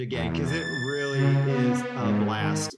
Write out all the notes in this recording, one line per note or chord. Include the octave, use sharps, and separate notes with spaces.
E2
A6
C#3
B3
G#2
D#3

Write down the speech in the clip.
again because it really is a blast.